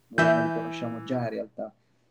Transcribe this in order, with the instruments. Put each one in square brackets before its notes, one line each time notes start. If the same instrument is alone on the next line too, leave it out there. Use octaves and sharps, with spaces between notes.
[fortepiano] E3 [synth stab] E5 G6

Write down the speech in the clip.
Noi non li conosciamo già in realtà.